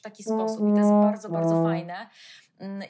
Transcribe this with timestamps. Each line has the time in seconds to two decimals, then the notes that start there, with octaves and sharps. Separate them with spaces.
0.27 A3
0.61 G#3
1.30 E3